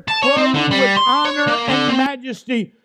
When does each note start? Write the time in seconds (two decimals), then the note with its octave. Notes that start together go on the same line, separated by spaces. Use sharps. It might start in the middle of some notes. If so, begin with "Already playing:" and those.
0.08 A5
0.23 C#5
0.37 C4
0.54 D3
0.71 G3
0.96 C6
1.25 C#5
1.47 A#3
1.68 D3
1.88 C4